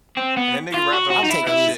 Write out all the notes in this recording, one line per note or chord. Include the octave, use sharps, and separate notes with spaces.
C4
B3
F4
F#4
F#4
D#4
E4
E4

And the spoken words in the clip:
And that nigga rapping on I'm some taking real Uzi.